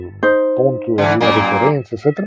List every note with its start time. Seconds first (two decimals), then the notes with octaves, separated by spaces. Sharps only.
0.23 D#4 C5
0.98 D3 E3
1.21 F#2 A#2 A#3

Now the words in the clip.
ponto, alguma referência, etc.